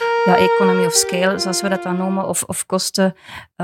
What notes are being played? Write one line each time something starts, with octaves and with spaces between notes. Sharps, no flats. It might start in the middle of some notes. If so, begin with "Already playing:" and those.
Already playing: A#4
G4
F4